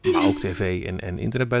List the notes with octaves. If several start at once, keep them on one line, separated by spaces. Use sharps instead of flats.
F#4
E4
D4